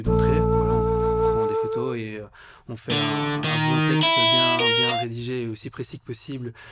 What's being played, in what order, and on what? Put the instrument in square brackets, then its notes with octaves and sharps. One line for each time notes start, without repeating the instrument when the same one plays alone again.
[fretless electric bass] A#1 [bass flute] A4
[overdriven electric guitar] D3
D#3
E4
A#4
F5